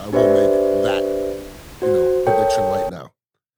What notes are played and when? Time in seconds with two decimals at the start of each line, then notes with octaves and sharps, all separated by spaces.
0.13 D4 G4 B4 C5 D5 E5
1.82 F#4 C5
2.27 A4 A#4 C#5 G5